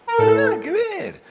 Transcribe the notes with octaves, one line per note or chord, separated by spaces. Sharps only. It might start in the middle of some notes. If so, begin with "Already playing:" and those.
A#4
A2 A4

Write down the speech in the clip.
Pero nada que ver.